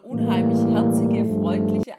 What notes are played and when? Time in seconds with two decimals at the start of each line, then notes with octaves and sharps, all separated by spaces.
0.11 A2 E3 G3 A#3
1.24 G2 F3 A3